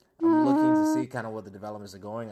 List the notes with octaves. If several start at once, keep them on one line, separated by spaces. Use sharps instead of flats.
E4
D#4
C#4
D#4